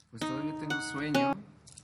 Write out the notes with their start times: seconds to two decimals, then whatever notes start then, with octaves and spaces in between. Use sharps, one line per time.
0.21 D#4
0.70 F#5
1.14 C#4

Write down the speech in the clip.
Pues todavía tengo sueño